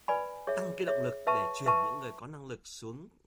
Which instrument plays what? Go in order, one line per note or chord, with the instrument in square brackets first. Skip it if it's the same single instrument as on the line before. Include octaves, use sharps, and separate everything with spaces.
[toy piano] B4 D5 G#5 B5
G#4 C#5 E5
G#4 C#5 E5
B4 E5 A5 C#6
B4 E5 A5 C#6